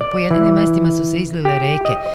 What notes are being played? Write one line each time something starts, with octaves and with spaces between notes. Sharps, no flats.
D5
E3
G4
D#5